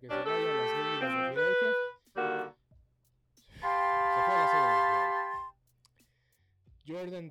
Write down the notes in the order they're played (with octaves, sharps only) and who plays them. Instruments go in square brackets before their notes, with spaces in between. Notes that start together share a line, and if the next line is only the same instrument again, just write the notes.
[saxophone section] G3 C#4 D4
A3 G4 A4
F3 C4
B4
D3 D#3 G3 A#3 F#4
[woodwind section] G4 F5 G5 A5 B5 C6